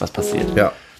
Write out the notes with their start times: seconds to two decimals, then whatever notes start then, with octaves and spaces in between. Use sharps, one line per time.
0.17 G#3 B3
0.37 E3 F#3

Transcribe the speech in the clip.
was passiert. Ja,